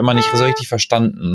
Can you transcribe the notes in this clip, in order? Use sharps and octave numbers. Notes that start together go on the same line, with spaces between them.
A4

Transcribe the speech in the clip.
immer nicht so richtig verstanden.